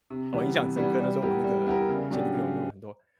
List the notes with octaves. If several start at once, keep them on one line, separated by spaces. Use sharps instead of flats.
C3
E3 G3 B3
C3
E3 G3 B3
G3
B3 E4 G4 A#4
G3
B3 E4 G4 A#4
C#3
F#3 B3 D4 G4
C#3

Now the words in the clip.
我印象很深刻。那时候我那个前女朋友那种很多，